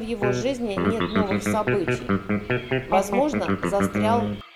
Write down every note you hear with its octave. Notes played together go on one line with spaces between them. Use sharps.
B2
F2
G2
F2
G2
G#2
G#2
B2
B2
G2
G#2
B2
C3
G#3
G3
G#2
G2
F2
G2
G#2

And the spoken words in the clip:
в его жизни нет новых событий. Возможно, застрял